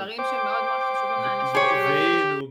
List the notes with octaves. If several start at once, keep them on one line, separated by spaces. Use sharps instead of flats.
C5 G5 D6
G4 G#4 C#5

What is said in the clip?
דברים שמאוד מאוד חשובים לאנשים ז- שלא... זיהינו